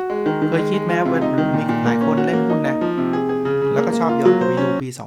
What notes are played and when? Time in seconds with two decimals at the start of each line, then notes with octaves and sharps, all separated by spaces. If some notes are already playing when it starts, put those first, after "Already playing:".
Already playing: F#4
0.10 G#3
0.26 D#3
0.42 D#3
0.58 G#3
0.74 G#3
0.89 F4
1.05 C3
1.21 D#4
1.38 D#3
1.54 A#2
1.69 A#2
1.86 A#3
2.01 C#4
2.17 F#4
2.33 A#3
2.50 D#4
2.65 D#4
2.81 F3
2.98 C3
3.13 G#4
3.29 G#4
3.45 C#3
3.62 C#3
3.77 A#3
3.93 A#3
4.09 F4
4.25 F#3
4.41 C5
4.57 C#4